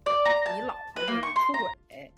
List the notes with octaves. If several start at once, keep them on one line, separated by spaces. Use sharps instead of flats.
D5
A#5
A5
B4
A#3
C#6
C6
A#5